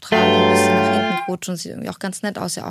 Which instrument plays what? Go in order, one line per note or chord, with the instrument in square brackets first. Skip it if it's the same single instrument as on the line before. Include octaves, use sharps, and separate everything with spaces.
[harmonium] G2 F#3 [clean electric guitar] A3 [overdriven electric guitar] F4 [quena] G5